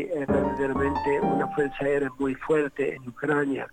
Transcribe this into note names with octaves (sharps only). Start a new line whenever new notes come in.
D2 C#3 G3 D4
A#5
E2 C#6
A#5
A5
A#5
E3 G3 A#3 C#4 G5